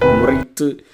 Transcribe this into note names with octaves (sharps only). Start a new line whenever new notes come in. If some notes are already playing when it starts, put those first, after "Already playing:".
E2 C3 D#3 B4